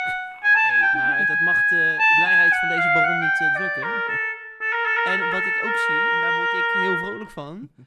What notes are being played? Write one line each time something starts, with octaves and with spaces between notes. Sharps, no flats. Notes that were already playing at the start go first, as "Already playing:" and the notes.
Already playing: F#5
G#5
A5
G#5
G5
G5
G#5
G#5
G#5
A5
G#5
F#5
F5
F#5
G5
G5
D5
A#4
A4
A4
A#4
A4
A#4
A4
A#4
A4
A4
A#4